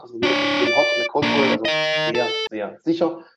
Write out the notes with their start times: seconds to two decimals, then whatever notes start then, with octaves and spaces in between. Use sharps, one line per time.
0.23 D4 C#5
0.67 D5
1.23 A#3 D4
1.65 A#4 D#5
2.15 A4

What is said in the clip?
Das ist wirklich über eine Hot und eine Cold Wallet, also sehr, sehr sicher.